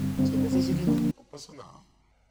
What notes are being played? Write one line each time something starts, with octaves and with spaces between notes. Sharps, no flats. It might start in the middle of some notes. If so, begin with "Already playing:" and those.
Already playing: G2 D3 G3 C4
G2 D3 G3 C4
C4
C4
D2 D3 F3
A#3 D4